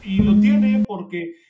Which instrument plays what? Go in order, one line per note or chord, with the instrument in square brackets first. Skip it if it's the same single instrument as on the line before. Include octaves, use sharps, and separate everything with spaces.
[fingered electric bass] G#3